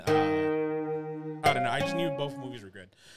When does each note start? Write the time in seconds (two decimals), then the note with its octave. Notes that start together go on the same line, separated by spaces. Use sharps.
0.07 D#3
1.46 F5
1.80 C#4